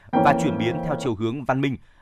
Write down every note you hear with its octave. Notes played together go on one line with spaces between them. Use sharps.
F2 E3 A#3 C#4 G5